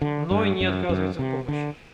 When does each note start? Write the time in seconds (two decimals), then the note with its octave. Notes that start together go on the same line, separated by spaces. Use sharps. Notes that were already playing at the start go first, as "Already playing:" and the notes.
0.02 D3
0.31 G2
0.61 F#2
0.89 F#2
1.19 C3
1.48 D3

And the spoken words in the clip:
но и не отказывается в помощи.